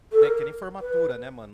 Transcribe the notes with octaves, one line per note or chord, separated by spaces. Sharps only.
A4
A#4
B4